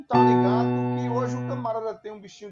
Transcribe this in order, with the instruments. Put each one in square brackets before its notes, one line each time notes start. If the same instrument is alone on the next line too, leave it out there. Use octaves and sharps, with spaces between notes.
[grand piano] B2 A5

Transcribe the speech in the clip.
está ligado que hoje o camarada tem um bichinho